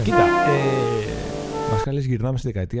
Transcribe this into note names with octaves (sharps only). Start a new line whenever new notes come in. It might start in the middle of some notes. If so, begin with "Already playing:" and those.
F#2 D#3 F4
G#4
A1 G2 D3
A4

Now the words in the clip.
Κοίτα, ε, βασικά λες γυρνάμε στη δεκαετία.